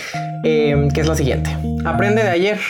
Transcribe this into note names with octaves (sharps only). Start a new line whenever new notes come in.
D#3 F5
A#3
D#2
D#2
D#3
A#3
A#2 F5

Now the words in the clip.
em, que es la siguiente. Aprende de ayer,